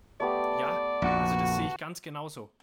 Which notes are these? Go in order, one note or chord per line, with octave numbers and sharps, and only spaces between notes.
A3 B3 G4 D5
A#1 F2 F#4